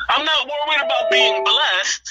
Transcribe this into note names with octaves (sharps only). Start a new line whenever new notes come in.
E5
D#5
E5
G4
A5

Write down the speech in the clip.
I'm not worried about being blessed.